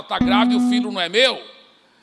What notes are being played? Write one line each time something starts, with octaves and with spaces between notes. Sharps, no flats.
B3